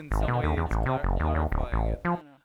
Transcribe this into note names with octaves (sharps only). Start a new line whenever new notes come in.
G#1
B2
D#2
E2
A1
C3
F#1
D#2
D#2
D1
A1
F3